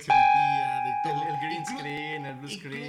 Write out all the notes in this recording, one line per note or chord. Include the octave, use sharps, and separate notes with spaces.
G5 G#5